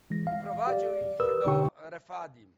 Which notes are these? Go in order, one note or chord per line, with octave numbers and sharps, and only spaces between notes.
E3 G#3 A#6
F5
G4 D5
G4 A#4 B4 D#6 E6
B2 D3 D#4 G4 G5 C#6